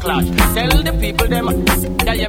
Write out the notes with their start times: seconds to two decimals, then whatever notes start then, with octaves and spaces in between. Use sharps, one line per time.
0.05 F#3
0.15 F2 F3
0.63 D#3
0.72 E3
1.28 F2 F3
1.42 F#2 F#3